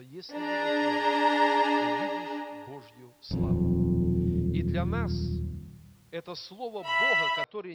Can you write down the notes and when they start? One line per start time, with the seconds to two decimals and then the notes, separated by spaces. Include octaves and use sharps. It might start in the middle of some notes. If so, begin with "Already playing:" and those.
0.32 D4 G#4 A#5
3.31 D#1 B1 F2
6.81 E5 B5